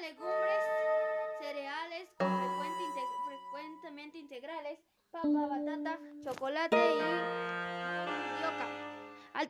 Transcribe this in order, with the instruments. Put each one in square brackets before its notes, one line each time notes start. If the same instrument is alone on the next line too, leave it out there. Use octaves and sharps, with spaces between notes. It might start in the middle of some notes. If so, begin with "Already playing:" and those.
[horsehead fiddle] A4 D#5
[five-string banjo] F#3 [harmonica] B5
[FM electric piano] D4
[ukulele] A#4 D#5
[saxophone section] F3
G#2 D4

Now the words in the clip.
legumbres, cereales con frecuente frecuentemente integrales, papa, batata, chocolate y mondioca. Al